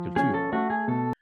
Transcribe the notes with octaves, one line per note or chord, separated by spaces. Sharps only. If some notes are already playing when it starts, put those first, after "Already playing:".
Already playing: F3
C#4 G#4
A4
A3 F#4
G#4
B2 A4